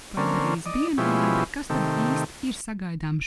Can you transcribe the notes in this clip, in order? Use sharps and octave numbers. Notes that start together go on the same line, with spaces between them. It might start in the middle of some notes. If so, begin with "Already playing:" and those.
D3 A#3 C4 C#4
D5 D#5
B2 F3 G#3 C#4 E4 G4
C3 D#3 A3 G4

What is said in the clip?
padarījis bienālē, bet kas tad īsti ir sagaidāms